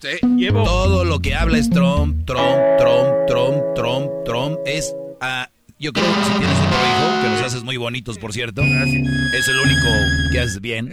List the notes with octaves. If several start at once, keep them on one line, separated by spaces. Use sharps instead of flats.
B3
G#2
G#1
F2
D#1
A1
A#3
F3
D#2
C#3 E3
G3 G#3
F#2 D#3
F#4 C5
D2 C#3 B3 D#7
G#6
D#2 C#3 C4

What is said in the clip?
Sí. Llevo. Todo lo que habla es Trump, Trump, Trump, Trump, Trump, Trump. Es, ah, yo creo, si tienes otro hijo, que los Sí. haces muy bonitos, por cierto, Gracias. es el único que haces bien.